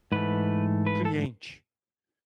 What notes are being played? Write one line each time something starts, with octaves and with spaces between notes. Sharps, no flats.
G#2 E3 A3 B4
B4
A4